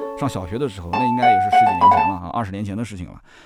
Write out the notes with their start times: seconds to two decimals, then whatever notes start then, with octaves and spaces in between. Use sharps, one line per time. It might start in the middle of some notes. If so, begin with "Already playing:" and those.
Already playing: C#4 A4
0.93 A5
1.22 F#5
1.52 F#5
1.66 A5
1.81 B5
1.91 F#5
1.97 A5